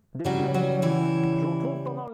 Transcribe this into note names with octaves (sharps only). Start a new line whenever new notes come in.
C#3 E3 F#3 G3 F#4
F#3 F#4
E3 E4